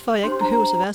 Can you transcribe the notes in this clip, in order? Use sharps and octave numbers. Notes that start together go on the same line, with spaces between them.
D4 G4 C5 C6
A#5
A#5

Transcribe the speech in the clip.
for, at jeg ikke behøver at være